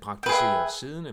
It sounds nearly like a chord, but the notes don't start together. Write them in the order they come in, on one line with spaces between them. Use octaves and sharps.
G5 B4 G#4 E5